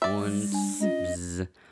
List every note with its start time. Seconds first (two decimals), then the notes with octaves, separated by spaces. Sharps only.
0.02 D5 E5
0.52 D4 G#5
0.80 C#4 F4 D#5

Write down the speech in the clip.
Und bzz. Bzz,